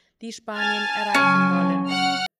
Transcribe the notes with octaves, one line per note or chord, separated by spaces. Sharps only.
G#5 A5 F6 G#6 A6
C#3 F#3 C#4
F#5 F6